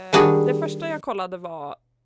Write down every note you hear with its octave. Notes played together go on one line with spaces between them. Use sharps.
D#3 G3 D4 F#4 G#4